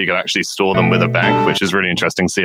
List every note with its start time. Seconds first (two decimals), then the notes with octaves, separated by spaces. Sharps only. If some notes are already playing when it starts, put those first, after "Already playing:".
0.74 B2 A3 E5
1.22 C#2 G2 G3 A4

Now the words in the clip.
you could actually store them with a bank, which is really interesting see.